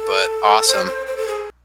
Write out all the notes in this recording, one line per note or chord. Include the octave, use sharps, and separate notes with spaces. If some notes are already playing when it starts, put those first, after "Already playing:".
Already playing: A4
C5
C5
C5
A4
G#4